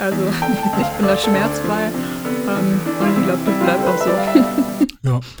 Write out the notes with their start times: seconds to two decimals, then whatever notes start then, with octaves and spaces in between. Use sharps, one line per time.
0.11 E2
0.42 D3 G5
0.62 A5
0.73 D2
0.82 F5
1.03 D3 D5
1.24 A4
1.34 D2
1.44 D4
1.64 F3
1.94 C3
2.25 D3 B3
2.55 E2
2.86 E3 D4
3.02 F4
3.06 E4
3.16 C3
3.46 G3 E4
3.61 F4
3.67 G4
3.77 D3
3.83 C5
3.87 B4
4.00 E5
4.07 G3 D5
4.17 F5
4.27 E5
4.38 B2
4.68 G3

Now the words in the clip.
Also ich bin da schmerzfrei. Ähm, und ich glaube, das bleibt auch so. Ja.